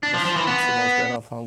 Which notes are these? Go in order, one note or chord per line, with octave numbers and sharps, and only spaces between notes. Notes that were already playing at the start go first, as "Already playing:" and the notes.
D4
F3
F3
E3
B3